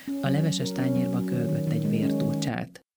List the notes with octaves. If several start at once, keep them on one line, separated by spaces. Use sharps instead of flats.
C#4
F#3
F#3
A#4
C#4
F#3
F#3
D#3
D#3
D#3
G#3
C#4
D#3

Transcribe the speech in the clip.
a leveses tányérba kölgött egy vértócsát.